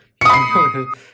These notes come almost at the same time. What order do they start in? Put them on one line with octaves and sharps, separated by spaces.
C#7 D#6 B5 C7